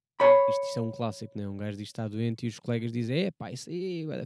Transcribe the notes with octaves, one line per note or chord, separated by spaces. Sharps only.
C#5 B5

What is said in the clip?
isto, isto, é um clássico, né? Um gajo diz que está doente e os colegas dizem: é pá, isso aí é